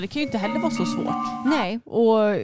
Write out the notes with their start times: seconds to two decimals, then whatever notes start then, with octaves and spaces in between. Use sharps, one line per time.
0.20 C#5
0.43 D3 A3 A#3 D#4
0.75 A#3 D4 D#4
1.06 F#5 G5 C6 D6
1.45 A5 C6 F6 F#6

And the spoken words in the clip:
Det kan ju inte heller vara så svårt. Nej, och